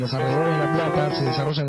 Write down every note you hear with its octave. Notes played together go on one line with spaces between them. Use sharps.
D#3
E3 G4
E3
E3
D#3
F3
F#3
E3
D#3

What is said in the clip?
los alrededores de La Plata, se desarrollan